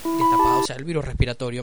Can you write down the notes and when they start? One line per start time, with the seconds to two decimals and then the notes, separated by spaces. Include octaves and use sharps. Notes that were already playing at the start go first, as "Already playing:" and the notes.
0.05 E4
0.21 B5
0.39 G4 A5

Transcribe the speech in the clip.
destapada. O sea, el virus respiratorio.